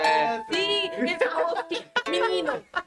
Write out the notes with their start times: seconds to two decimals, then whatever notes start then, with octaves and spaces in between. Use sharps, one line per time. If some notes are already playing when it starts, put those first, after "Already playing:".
0.04 A5
0.53 E4
2.06 A3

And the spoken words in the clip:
É. Sim, ele falou assim, menino,